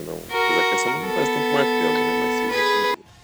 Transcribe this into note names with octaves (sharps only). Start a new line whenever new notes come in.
F#4 A#4
B3 A4
G#4 B4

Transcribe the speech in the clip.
Não, apesar que essa não parece tanto martelo, né? Mas vocês entenderam.